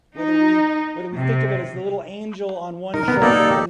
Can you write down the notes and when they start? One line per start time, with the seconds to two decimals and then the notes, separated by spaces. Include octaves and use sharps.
0.17 D#4
1.13 C3
2.94 D#4 A#4
3.08 B3
3.22 A#3 D#4 A4 D5
3.50 G4